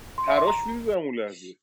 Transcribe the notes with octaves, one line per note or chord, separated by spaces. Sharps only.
C6
E5
C6
A#5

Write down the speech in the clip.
پراش میریزه اون لحظه.